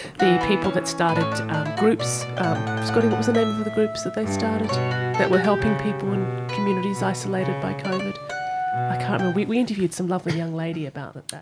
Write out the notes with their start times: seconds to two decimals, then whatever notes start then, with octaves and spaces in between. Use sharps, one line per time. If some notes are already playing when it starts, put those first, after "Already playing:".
0.19 E3 F#4
0.41 B3
0.64 C#4
1.09 A2 B3
1.16 D4
1.20 C#4
1.32 D4
1.54 D4
1.66 E4
1.77 F#4
1.99 B2 D5
2.21 D5
2.37 G5
2.43 A2 F#5
2.55 G5
2.67 F#5
2.77 G5
2.89 F#5
3.01 G5
3.11 F#5
3.22 F#5
3.35 E5
4.23 G2
4.64 D5
4.69 B2 C#5
4.91 F#4
5.14 A4
5.23 G4
5.33 F#4
5.44 G4
5.59 C#3
6.04 B2
6.49 B4
6.94 B2
7.39 C#3
7.85 D5
7.92 C#5
7.99 D5
8.30 F#5
8.73 B2
9.19 G5